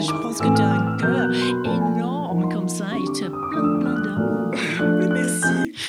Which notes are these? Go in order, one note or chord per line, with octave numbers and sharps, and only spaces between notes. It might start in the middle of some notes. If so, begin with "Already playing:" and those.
Already playing: D#3 G#3 C#4 E4
D6
A2 E3 A3 C4 E6
F6
F6
E6
B2 F#3 A#3 G6
F#6
C6
B5
A#2 F3 A3 C#4 A5
G#5
F3 A#3 D#4 F#5
C6
D3 G3 C4 C#6
D6
E6
D#6
D6
D3 F3 A3 D4 D#6
E6
E6
F6
F#6
A#2 F#3 A3
F3 A3 D4 F#6
F#6
C3 F3 G#3 C#4 G6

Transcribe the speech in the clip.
Je pense que tu as un cœur énorme comme ça et tu as plein, plein d'amour. hein. Merci.